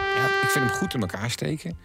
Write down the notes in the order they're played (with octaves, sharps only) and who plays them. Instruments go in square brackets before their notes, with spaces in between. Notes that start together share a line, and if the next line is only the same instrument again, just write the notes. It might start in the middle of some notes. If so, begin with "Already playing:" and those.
Already playing: [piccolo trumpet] G4